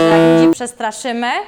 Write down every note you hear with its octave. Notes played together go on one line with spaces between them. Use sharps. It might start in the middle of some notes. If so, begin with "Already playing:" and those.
Already playing: E3
E4